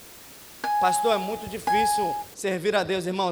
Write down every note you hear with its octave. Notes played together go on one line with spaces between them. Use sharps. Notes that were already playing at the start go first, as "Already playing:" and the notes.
G#5
G#5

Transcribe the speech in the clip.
Pastor, é muito difícil servir a Deus, irmão.